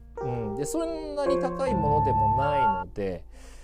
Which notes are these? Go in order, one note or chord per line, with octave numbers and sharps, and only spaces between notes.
G4 A#4
F3 C5 C#5
C#2 G#2 A5
C#5 F6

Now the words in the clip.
うん。で、そんなに高いものでもないので、